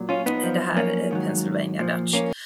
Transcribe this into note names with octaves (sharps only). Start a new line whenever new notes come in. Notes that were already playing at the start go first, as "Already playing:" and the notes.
Already playing: A#2 F#3
C#4 F4
B3 D#4
F#2 F3
A#3 C#4
G#2 D#3 F#3
A#2 F3
A#3 C#4